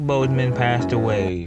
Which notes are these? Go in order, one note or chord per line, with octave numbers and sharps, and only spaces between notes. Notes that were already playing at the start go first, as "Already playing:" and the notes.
E3
F#2
B3
G#3
E3
F#2
B3
G#3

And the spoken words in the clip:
Boseman passed away